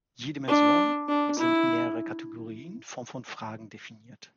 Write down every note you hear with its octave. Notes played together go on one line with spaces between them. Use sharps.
D4
D4
E4